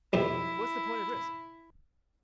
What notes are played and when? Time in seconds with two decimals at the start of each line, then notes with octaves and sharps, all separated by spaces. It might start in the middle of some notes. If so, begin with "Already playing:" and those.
0.13 B1 F2 C3 E4